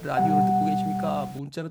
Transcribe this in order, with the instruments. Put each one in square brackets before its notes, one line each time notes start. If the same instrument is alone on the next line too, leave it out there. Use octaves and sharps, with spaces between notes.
[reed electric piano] B2 G3 F#5